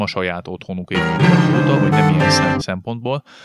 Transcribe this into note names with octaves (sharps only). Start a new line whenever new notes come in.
E2 G3 A#4 C#5
C#2 D#3 E3 D4 G4 B4
C5 G#5
D#2 D4 A4 F#5
G1 C4 D4 G4 C5 D5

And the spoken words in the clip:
a saját otthonuk évtizedek óta, vagy nem ilyen szempontból,